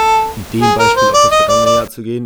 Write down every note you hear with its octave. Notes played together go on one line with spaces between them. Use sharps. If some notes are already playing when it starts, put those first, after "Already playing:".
Already playing: A4
G#4
A#4
C5
D5
D#5
D5
D5